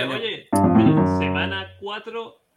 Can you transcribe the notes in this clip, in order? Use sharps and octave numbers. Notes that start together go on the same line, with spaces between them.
G2
F2
A2
D#3
F#2